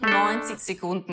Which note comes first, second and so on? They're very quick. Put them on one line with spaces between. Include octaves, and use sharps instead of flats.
A3 A4 D4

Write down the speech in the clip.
90 Sekunden